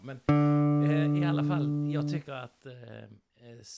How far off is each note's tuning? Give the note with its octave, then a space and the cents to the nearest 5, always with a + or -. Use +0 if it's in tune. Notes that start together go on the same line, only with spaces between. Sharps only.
D3 +0